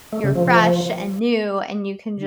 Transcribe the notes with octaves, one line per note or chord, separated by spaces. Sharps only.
A3
C#3
F3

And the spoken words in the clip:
you're fresh and new and you can mm-hmm.